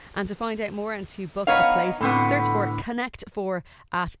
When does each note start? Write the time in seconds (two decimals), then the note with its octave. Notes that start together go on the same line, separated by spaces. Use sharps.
1.47 B3 D#4 C#5 F5
2.01 A2 D3 B3 C4 A4